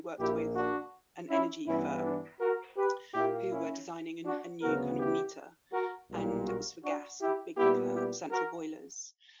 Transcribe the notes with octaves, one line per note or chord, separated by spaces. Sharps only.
A#1 A#2 A#3 E4 G4
D4 F#4
C#4 E4
G2 E3 B3 C#4 E4
D4
F#4 A#4
G4 B4
A#2 A#3 E4 G4
C#4 E4
D4 F#4
D2 C#3 F#3 B3 F#4 A#4
E4 G4
F#4 A#4
B1 A#2 G3 A#3
F#4 A#4
D4 F#4
E4 G4
A#2 G3 B3 E4 G4
E4 G4
F#4 A#4